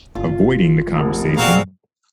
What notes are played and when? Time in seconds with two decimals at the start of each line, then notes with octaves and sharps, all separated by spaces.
0.15 G1 F4
0.95 F1 E2 A#4
1.37 B2 C4 F#4 G#4 D5 F5 A#5